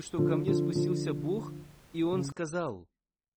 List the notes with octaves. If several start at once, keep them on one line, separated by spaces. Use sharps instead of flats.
D3 F3
D3 F3
D3 F3
C#3